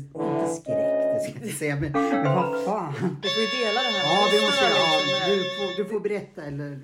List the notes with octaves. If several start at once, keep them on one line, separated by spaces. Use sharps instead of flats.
A2 D3 E3
D2 C#4 D#5
C#4 A4 F5 G5 D6
C#4 D#4 C#5 F5 G5 E6
B4 C5 E5 G5 C6
B4 A#5 B5
B4
C#5 A6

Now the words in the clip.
inte skräck, det ska jag inte säga, men, men vad fan. Vi får ju dela det här Ja, vi måste, ja, liksom, när- du, får, du får berätta eller...